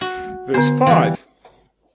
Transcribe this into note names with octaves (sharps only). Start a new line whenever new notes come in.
F#4
D3 B3 C5
E3 G3 F5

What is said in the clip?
verse five.